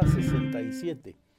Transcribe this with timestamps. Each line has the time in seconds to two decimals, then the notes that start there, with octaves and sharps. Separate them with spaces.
0.01 D3
0.10 F3
0.18 C4
0.27 D3
0.35 C4